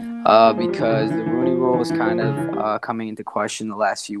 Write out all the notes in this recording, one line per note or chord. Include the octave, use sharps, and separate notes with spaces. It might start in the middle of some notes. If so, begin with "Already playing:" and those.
Already playing: A#3
A#3
G#3
F3
G3
E3
C#3
E3
E3
E3
F3
F3
E3
E3
F3
C#3
E3
G3